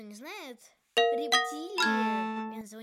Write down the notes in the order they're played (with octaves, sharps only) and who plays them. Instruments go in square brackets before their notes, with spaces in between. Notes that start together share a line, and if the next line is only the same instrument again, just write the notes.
[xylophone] A#4 F5
F#5 D#6 A#6
[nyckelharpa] A3 A5 [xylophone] B5 F6 G#6